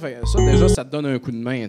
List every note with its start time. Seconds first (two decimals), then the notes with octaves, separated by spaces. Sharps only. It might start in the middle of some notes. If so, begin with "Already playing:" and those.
0.23 A1
0.38 A2 F#4
0.53 F#3 G#4